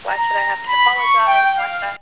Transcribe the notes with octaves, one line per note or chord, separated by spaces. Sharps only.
A#5
B5
C#6
G5
F5